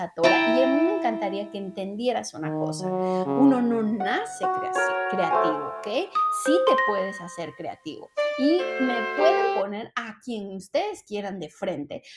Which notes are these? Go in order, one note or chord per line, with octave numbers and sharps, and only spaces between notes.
E4 G5 A5 A#5
D#3
F#3
C#3
F#5
F#4
A#4 C#5
A3 C5 G#5
D#6
C5
C6
A#6
D5
A3 F#4 C5
G4